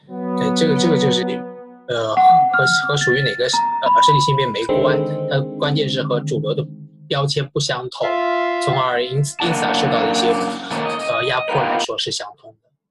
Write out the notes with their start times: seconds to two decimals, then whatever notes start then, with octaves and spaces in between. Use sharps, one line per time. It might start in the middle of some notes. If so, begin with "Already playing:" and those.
0.10 F#3 B3
2.17 F#5
2.54 F6
3.01 A6
3.53 A#5
3.86 B5
4.69 D3 D#3 G#3 C4
8.03 F4 E5 F5
9.40 F#2 C3 A#3 D4 F#4 A5
10.71 D#3 A3 A#3 C#4
10.86 D#5
11.49 B3 D#4 F4 G4 A#4 B4